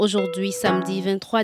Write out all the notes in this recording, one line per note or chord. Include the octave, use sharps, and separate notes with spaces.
B4
E3 F#3 C#4